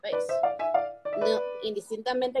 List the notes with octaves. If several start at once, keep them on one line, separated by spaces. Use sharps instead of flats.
B4 D5
C5 E5
D5 F5
E5 G#5
D5 F5
D5
E5
B4 D5